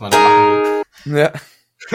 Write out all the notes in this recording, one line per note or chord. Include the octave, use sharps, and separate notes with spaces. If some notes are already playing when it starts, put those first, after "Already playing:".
D#4 G#4 A#4